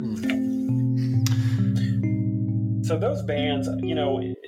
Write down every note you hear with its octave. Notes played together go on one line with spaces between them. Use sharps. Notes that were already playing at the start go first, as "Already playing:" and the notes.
Already playing: A3 F#4
C4
B2
A2
G3
D#4
A2
F#3
C4
F#4